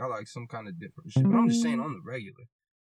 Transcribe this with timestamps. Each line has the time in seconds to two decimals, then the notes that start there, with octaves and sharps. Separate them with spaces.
1.16 C3
1.25 G3
1.33 A#3